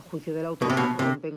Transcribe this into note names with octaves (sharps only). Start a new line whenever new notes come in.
B2
C3
B2
C3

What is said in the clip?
juicio del autor, rompen